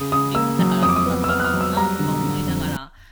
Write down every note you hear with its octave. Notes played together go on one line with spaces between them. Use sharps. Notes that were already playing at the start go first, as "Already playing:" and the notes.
Already playing: C#3 D#6
C#3 D#6
A#3 E6
F#3
F2 D#6
D6
D#6
B3
E6
B3 F6
F#6
F6
F#3
E6
G3 A#5
D3
D3
F2